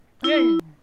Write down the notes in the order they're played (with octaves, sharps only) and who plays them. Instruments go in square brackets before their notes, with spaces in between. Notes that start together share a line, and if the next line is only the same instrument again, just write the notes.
[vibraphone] E4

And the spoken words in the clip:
因为、